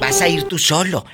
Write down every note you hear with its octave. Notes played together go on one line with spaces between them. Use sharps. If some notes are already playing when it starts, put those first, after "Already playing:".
Already playing: G#3
G4